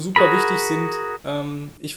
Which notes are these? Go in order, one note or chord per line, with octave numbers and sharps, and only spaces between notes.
F#4 G#4 A#4 B5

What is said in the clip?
super wichtig sind. Ähm, ich